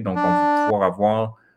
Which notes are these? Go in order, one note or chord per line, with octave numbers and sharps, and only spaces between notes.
D4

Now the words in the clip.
Donc, on va pouvoir avoir